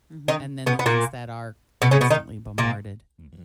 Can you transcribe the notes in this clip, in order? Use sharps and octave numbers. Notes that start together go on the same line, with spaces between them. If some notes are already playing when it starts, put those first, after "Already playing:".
D#3 D#4
B2 B3
B3
A#2 A#3
B2 B3
C#3 C#4
B2 B3
D#3 D#4
A#2 A#3